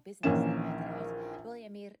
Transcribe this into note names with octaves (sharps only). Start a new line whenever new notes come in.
A#1 D#3 E3 A#3 C#4 E7